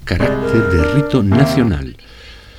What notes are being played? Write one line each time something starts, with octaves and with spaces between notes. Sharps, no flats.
C2 G#3 D5
A#4
D4
D#2 C3 A#3 E5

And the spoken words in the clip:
carácter de rito nacional.